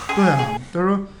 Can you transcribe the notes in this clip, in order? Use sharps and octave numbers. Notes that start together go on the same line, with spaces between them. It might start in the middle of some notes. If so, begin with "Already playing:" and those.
G#4
G#4